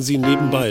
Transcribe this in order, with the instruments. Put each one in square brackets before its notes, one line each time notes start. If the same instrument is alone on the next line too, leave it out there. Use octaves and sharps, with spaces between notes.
[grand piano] C#3 F4